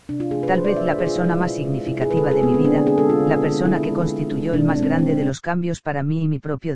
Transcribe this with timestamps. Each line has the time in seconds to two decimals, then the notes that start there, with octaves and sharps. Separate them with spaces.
0.09 C3 D4
0.20 F4
0.31 E3 A3 G#4
0.43 B4
0.53 C3 C5
0.64 D5
0.76 E3 A3 E5
0.98 B2 G#4
1.07 F4
1.16 E4
1.20 G#3 F4
1.43 B2
1.65 G#3
1.87 C3 E4
2.02 G#4
2.10 G#3 B4
2.17 A4
2.31 C3 G#4
2.43 B3
2.54 G#3 C4
2.65 D4
2.75 D3
2.87 G#4
2.98 G#3 A4
3.10 F4
3.20 D3
3.42 G#3
3.65 D3 E4
3.88 G#3
4.09 D3
4.31 G#3
4.53 B2 D4
4.69 C4
4.76 G#3
4.83 C4
4.97 B2 C4
5.10 D4